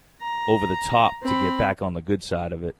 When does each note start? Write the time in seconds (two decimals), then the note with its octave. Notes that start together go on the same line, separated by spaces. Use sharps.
0.22 A#5
1.22 C4 B5